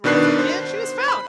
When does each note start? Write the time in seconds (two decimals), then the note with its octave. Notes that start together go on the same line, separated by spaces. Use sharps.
0.04 B2 D#3 D4 B4 F#6 C7
0.39 C5
1.08 B5